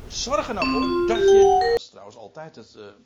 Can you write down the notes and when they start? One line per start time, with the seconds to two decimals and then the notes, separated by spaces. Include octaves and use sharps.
0.62 C4
0.82 F4
1.15 G4
1.28 G5
1.42 F#5
1.61 A#4